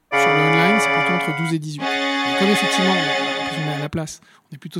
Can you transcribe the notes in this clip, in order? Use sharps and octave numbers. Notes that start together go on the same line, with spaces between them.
C#3 D5 F5 F#5 B5
C#4 G#4 D#5 F#5 A6